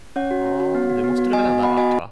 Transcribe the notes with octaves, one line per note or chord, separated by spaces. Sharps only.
C#4 C#5 F#5
F#4
C#4
F#4
B3
F#4
B3
F#4
B3 D#5 G#5
F#4
B3 F#5 B5
F#4 D#5 G#5